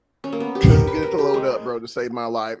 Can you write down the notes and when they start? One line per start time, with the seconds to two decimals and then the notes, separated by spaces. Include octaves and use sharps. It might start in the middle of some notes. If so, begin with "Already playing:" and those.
0.24 C#4
0.33 A#3
0.40 B3
0.55 G4
0.71 A#4
0.87 B4
1.03 A#4
1.18 G4
1.34 G#3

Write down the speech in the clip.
couldn't get it to load up, bro, to save my life.